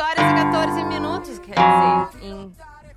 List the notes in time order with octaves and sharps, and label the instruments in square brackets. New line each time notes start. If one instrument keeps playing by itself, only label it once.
[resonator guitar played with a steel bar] G2 D3 [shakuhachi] F4
[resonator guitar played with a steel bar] F2 F#3 [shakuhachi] G#5